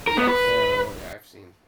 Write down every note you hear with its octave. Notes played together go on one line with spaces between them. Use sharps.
A#4
B3
B4